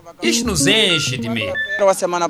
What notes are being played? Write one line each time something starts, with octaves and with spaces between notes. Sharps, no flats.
A#3
D2
C#4
A4
F6
B2
A#3
C#5
A6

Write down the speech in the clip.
Isto nos enche de medo. Semana